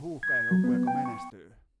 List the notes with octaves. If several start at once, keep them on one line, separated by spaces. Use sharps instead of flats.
G#6
F#3
B3
G5
C#6